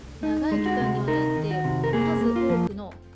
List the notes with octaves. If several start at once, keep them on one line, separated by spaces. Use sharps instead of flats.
D#4
G#3
F#4
C3
D#4 A#4
D#3
F#4
C3
A#4
A#3 G#4
A#3
F4
F3